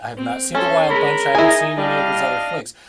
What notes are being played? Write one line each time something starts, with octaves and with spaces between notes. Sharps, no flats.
C4
C#4 A4 C6
G#3 A#4 B5
D#4 E4 G#4 D#5 G#5
G3 D4 D#5 F5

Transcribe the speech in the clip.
I have not seen The Wild Bunch. I haven't seen any of his other flicks.